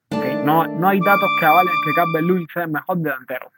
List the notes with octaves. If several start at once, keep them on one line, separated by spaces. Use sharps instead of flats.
D#3 A3 D4 D5 A5
D6